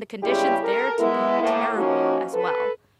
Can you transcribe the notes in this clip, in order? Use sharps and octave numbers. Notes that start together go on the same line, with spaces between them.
C#3 G3 G#3 B3 E4 G4
A4 A#4
G#3 B3 E4
A2 A#3
F3 A#3 C#4 D#4 F#4
A4 B4